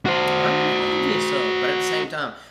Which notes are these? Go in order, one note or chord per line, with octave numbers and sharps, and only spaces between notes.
F#4 C5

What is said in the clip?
I'm a little envious of. But at the same time,